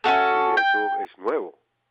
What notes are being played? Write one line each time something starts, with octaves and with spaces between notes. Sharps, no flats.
C#4 F4 F#4 A4
G5